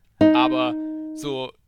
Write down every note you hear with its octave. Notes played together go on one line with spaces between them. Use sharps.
D#4